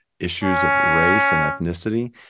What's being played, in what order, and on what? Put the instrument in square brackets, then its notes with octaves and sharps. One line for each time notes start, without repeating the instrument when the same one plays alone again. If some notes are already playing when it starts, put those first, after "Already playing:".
[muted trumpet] C#4